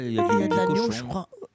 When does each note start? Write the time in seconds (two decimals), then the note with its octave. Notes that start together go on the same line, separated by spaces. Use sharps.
0.18 F4
0.29 A#4
0.40 D#4
0.51 A#4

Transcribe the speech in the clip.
il y a du, Il y a de du l'agneau, cochon. je crois.